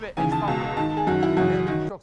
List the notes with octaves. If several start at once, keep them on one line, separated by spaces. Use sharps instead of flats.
D#2 C#3 E3 G#5
A5
C#2 B2
G#2 D#3 A5
G#4
F#2 D#3 F#4
E4
F#2 C#3 E3 F#4
D#3 F#4